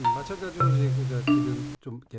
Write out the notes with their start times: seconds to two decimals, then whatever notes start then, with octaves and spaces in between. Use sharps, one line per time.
0.05 A#5
0.60 C3
1.27 D4